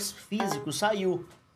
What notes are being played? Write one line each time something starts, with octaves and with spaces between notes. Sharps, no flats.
G3
G#3